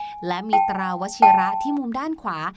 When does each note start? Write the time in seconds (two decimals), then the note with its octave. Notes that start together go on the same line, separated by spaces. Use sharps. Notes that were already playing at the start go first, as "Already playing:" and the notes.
Already playing: G#5
0.53 G5 A5
1.22 G5 A5